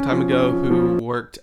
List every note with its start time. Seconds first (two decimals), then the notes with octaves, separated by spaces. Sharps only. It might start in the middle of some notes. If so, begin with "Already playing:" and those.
Already playing: C#4
0.12 F3
0.32 C#4
0.51 F3
0.71 F3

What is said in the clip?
time ago who worked